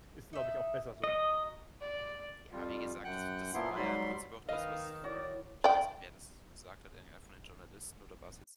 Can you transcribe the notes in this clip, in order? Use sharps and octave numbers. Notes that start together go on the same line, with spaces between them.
D#4 E5
F#3 D#5
D5
F2 G3 F4
F#2 F#5 G5 F#6
A#2 F3 A#3 B3 E4 C6
G#2 F#3 G3 B5 C6
D#3 B4 D#5 F5
E4 F#4 C#5 D5
D5 G5